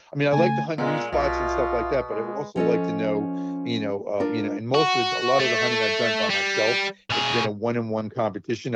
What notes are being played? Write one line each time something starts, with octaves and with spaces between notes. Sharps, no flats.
C#3 A3 G#5
A#2 G#3 B3 F4 F#5
B1 B2 F4 E5 F5
G#3
F3 C#4 A4 D#5
D4 F4 A#4
F#4
A3
G3
B2 G#4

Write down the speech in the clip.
I mean i like to hunt new spots and stuff like that but i also like to know you know uh, you know and most of the, a lot of the hunting i've done by myself it's been a one-on-one competition.